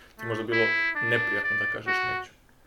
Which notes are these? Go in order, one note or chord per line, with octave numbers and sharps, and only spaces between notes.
A3
E4
D4
D5
F#4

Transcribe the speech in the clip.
Ti možda bilo neprijatno da kažeš neću.